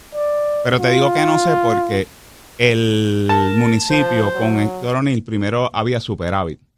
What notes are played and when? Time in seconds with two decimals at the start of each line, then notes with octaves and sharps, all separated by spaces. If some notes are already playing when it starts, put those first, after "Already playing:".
0.14 D5
0.79 F4
3.29 A#4 A5
3.90 F3 C5
4.33 F#3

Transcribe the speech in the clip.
Pero te digo que no sé porque el municipio con Héctor O'Neill primero había superávit.